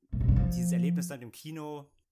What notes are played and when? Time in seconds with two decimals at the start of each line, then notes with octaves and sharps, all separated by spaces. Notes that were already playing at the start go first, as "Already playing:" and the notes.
0.13 A2
0.20 C3
0.28 C#3
0.36 F3